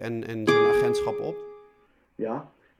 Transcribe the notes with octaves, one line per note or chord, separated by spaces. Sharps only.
G#4 D6